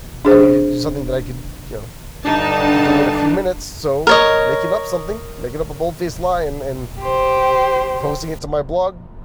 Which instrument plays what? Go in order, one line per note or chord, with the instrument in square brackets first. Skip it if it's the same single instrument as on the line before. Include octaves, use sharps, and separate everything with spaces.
[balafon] D4 G#4 C5
[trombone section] G2 D3 [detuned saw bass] D4 [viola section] D#4 A5
[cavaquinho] A#4 C#5 D#5
[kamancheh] G4 C5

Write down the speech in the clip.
I needed to do something that I could, you know, do in a few minutes. So making up something, making up a bold faced lie, and, and posting it to my blog